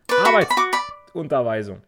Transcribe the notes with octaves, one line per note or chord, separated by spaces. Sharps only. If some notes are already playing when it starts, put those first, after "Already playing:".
B4 D5
F#4 B5
D5
B5
F#4 D6
D5 B5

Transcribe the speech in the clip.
Arbeitsunterweisung.